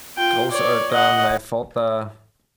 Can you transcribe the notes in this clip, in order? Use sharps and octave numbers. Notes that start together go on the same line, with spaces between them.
F4 G5
C#5 D5
D#5 F#5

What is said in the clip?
Großeltern, mein Vater,